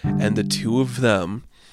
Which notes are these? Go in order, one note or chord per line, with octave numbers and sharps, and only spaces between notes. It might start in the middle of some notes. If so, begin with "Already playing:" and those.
D3 G3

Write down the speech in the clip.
and the two of them